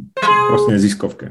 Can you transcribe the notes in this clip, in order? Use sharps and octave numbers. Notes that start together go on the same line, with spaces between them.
C5
G3
G#4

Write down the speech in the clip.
prostě neziskovky.